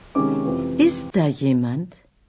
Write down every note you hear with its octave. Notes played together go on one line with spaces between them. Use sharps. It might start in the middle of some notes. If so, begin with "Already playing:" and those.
C3 D#3 G#3 C#4 D6
F2 C3 E3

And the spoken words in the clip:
Ist da jemand?